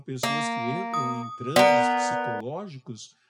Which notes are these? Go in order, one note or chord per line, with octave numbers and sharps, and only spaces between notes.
A#3
D#6
B3 A#4 D5